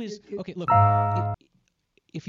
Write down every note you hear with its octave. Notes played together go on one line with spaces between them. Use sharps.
G#2 F5 A#5 E6